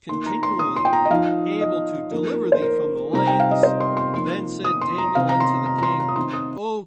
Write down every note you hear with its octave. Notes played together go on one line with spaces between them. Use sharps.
D#3 A#3 D#4 C6
A#5
C6
D#6
C6
G5
A#5
D#5
F3 D#4 F5
D#5
F3 A#3 D#4 A#4
A#4
C5
A#4
C3 G3 C4 D#4 A#5
G5
F5
D#5
C5
C6
C6
F3 A#3 D#4 C6
D#6
C6
A#5
C3 D#3 C4 D#4 F5
A#5
C6
A#5
A#5
C6
A#5
D#6
D#3 C4 D#4 C6
D#6